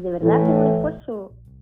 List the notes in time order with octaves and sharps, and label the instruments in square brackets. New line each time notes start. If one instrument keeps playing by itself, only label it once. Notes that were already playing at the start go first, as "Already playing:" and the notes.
[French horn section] A2 E3 A3